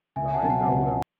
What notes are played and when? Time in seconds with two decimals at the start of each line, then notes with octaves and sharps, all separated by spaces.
0.16 C#2 E5 G#5
0.34 F#5 A5
0.42 B2 F#3 C#4
0.50 F#5 A5
0.67 C#2